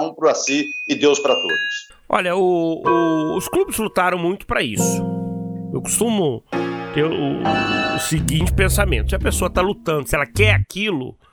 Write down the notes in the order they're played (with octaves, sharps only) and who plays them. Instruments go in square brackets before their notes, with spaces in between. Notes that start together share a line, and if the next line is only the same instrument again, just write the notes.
[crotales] D#7
F7
G#6
[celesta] F#4 A#4 B5 C#6 G6 D#7
[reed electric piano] A2 F3 G3 C4 A#4 F5
[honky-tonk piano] A#2 F3 C#4
[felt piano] G#1 G5 [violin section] E6 F#6 A6
[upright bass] B1 E3
F1 C2
D1 D#4
A#3 E4
G1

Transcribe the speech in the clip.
um para si e Deus para todos. Olha, o, o, os clubes lutaram muito para isso. Eu costumo ter o, o, seguinte pensamento: se a pessoa está lutando, se ela quer aquilo